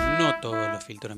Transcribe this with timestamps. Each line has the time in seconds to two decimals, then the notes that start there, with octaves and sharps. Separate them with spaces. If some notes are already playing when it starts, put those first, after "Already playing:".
Already playing: E4
0.52 E4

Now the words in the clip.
no todos los filtros